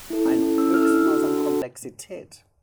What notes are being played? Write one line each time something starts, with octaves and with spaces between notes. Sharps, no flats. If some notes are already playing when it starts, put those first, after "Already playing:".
E4 A4
C#4
E4 A4
C#4 E6
E4 A4 F6
E6
D4
F#4 A4
D4
F#4 A4